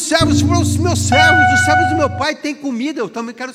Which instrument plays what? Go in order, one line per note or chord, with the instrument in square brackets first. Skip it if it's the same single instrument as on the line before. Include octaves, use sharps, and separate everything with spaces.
[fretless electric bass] F#2 A#2 D4
[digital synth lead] F#5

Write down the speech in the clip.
servos, falou, os meus servos, os servos do meu pai têm comida, eu também quero